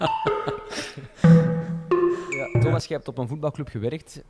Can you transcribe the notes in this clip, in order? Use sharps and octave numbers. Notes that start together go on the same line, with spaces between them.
A5
G#4
E3
F4
C#7
A#2